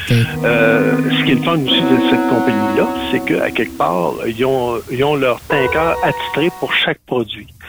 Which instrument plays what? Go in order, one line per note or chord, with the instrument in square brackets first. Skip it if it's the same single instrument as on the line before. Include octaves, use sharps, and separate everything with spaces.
[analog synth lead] D#3 [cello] B3 C4
[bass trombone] F#3 [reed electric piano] B3 C4 E4
[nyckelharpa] F#4 A#5 [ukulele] B4 B5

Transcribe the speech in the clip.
Euh, ce qui est le fun aussi de cette compagnie-là, c'est qu'à quelque part, ils ont, ils ont leur tanker attitré pour chaque produit.